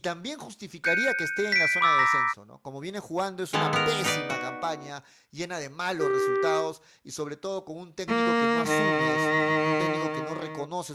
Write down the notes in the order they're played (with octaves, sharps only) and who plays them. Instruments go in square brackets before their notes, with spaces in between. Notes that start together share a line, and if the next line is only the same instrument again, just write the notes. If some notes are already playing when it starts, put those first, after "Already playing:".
[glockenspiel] F#6 G6 C#7 D#7
B6 D7
B5 D6 E6 A6
A#5 A#6 B6
[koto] D#3 G#3 A#3 B3 A4
B3 A#4
D#4 B4 D5
F#4
[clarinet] G4
[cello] A#3
D#3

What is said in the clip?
también justificaría que esté en la zona de descenso, ¿no? Como viene jugando es una pésima campaña, llena de malos resultados y sobre todo con un técnico que no asume eso, ¿no? Un técnico que no reconoce